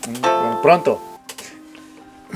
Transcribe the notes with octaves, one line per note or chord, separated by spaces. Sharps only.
C3 F3 A3 A4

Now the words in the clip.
Mm, Bueno, pronto.